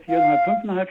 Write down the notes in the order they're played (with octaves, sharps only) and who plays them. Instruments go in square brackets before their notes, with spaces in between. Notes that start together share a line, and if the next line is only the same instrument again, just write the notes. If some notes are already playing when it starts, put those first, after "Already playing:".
[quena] F5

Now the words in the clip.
viereinhalb, fünfeinhalb